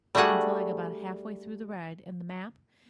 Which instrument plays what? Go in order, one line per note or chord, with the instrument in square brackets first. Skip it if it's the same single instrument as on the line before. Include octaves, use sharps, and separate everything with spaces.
[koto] G3 A3 D4 F#4 G#4 F#5